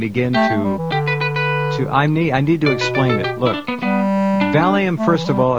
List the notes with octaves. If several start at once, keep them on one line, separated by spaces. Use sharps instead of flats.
A3 G4
A3
G3
E3
D3 G4
B4
B4
B4
B2 D5
B4
D5
A4
G4
E4
D4
B3
G3 B3
D4
A3
G3
E3
G3